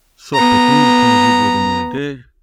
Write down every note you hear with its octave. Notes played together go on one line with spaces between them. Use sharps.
B3 A#5